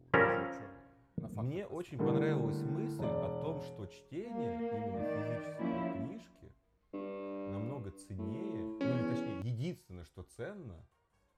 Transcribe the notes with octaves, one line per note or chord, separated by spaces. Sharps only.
F3 G3 C#4 A4 A#4 F5
A2 D3 G3 A#3
E1 D5
A#3
D#3 D5
F3 F#3 A#3 C#4 E4
G2
A2
E2 C#4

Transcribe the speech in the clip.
тоже ученые. На Мне основанных. очень понравилась мысль о том, что чтение именно физической книжки намного ценнее, ну или точнее, единственное, что ценно,